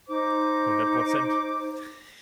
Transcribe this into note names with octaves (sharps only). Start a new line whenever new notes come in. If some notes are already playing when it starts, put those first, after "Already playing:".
D#4 C5 D6